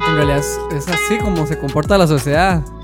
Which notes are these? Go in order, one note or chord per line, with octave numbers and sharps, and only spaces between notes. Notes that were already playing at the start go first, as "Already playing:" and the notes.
Already playing: G#4 B4
G#4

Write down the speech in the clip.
En realidad es así como se comporta la sociedad.